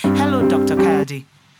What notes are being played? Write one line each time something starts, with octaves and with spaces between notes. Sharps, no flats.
G2 G3 C4
G2 G3 C4
G3 C#4 G4